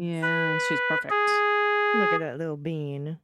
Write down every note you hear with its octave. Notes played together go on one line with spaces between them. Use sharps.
B4
G#4